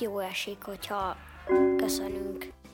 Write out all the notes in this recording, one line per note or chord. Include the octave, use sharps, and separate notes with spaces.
C#4 F#4 D5